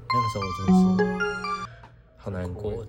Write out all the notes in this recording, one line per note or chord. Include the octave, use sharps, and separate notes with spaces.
C6
D6
F#3
G#4
F6
D6